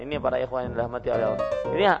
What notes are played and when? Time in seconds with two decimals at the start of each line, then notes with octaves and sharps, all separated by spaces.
0.12 E2 B2 G#3
0.63 E2 B2 G#3
1.13 B2 G3 B3 D5 E5
1.26 D5 E5
1.39 C#5 D#5
1.51 C5 D5
1.64 B2 G3 B3 A#4 C5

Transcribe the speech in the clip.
Ini para ikhwan yang dirahmati Allah. Ini